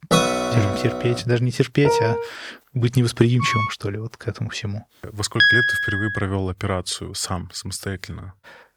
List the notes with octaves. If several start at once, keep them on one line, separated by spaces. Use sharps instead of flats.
B1 B4 E5 C#6 D#6
A#4
C#6
G#6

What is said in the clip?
терпеть, даже не терпеть, а быть невосприимчивым, что ли, вот к этому всему. Во сколько лет ты впервые провел операцию сам, самостоятельно?